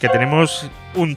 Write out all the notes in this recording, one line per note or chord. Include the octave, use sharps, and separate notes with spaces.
C5 C#5 F5 F#5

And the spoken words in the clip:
que tenemos un